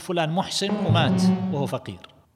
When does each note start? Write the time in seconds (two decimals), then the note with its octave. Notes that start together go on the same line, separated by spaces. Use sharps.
0.69 G#3
0.79 G3
0.89 A2
0.98 C3
1.08 F#3